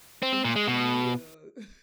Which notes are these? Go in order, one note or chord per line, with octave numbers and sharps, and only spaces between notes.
C4
C4
A#2
G#3
B2